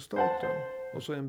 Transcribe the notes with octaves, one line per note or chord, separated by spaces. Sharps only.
C5 F#5 A5
C5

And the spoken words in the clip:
staten. Och så en